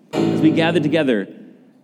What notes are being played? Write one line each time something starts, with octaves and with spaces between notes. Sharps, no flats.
A1 E2 G2 D3 G#3 A#4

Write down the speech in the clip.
as we gathered together.